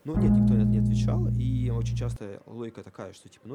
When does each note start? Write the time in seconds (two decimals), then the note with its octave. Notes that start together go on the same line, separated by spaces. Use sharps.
0.14 A#1 G#3